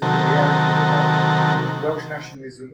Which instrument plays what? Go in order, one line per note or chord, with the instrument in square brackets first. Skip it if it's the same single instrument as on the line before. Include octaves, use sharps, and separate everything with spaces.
[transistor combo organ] C3 D#3 F#3 A4 A#4